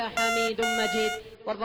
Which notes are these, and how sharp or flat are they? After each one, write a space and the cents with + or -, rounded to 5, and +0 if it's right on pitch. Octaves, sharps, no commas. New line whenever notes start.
F5 -20
F5 +45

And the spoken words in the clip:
حميد مجيد. وارض